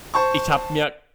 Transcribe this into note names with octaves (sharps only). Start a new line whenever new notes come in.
C5 A5 C#6